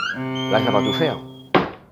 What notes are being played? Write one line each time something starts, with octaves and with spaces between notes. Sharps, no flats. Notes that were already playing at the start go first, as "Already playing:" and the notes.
C3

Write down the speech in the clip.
L'argent va tout faire.